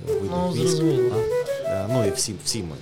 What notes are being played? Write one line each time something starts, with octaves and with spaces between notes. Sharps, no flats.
A4
G4
G4
F#4
E4
G4
F#4
A4
B4
C#5
E5
E5
G4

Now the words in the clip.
видах ну, військ. Так? Ну і всі всі ми.